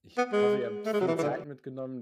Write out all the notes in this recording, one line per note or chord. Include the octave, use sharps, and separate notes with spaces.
B3
G#3
A3
G#3
F#3
E3
E3
D3